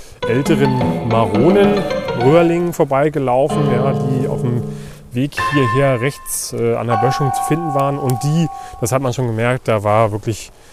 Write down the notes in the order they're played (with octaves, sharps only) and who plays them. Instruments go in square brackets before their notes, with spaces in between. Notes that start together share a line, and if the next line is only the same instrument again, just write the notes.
[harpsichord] B4
G#3
A5
E2
A3
G2
G#2
D3
D5
C5
A#4
F#5
G#2 D3 F3
[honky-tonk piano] C6 A6 E7
[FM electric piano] F#5 G5 C#6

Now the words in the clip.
älteren Maronen, Röhrlingen vorbeigelaufen, ja, die auf dem Weg hierher rechts äh, an der Böschung zu finden waren. Und die, das hat man schon gemerkt, da war wirklich